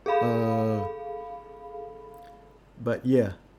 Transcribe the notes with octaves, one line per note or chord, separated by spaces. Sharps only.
G#4 A4 F5 B5